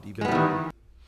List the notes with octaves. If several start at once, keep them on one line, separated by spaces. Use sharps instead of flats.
D#3 E3 G3 G#3 B3